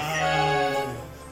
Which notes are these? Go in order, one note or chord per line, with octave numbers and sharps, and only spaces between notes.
G#4 C#5 F#5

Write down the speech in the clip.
Ay,